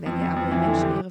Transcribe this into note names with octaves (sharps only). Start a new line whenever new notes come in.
F2
F2
F2
E3
D3
G4